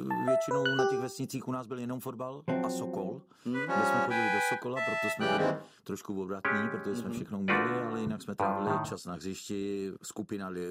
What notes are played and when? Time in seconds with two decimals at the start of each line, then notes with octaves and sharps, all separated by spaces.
0.11 A5
0.28 E5
0.51 B4
0.65 F#6
0.79 G4
2.48 F3 F#3 C4
3.54 B4
3.68 F3 G3 C#4
4.10 B4 G5 G#5
4.76 E5 A5
5.21 C#3 E3 G3 G4 G5 F#6
5.38 D#3 E3 G3 G#3 A#3 C4
6.45 G#3 C#4 G4
7.48 D3 A3 F4 F#4 B4 D5
8.40 G2 F3
8.67 A2 D#3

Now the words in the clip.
většinou na těch vesnicích u nás byl jenom fotbal a Sokol, hmm. kde jsme chodili do Sokola, proto jsme byli trošku obratní, protože jsme Mhm. všechno uměli, ale jinak jsme trávili čas na hřišti, skupina